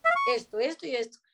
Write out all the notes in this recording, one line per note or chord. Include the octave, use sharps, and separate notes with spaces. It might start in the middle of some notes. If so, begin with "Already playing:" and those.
E5
F5
C#6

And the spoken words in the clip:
Esto, esto y esto.